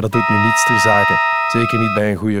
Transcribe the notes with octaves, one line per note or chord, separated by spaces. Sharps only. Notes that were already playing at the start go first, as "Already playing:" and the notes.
E5 A#5 D#6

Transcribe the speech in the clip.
dat doet nu niets ter zake. Zeker niet bij een goede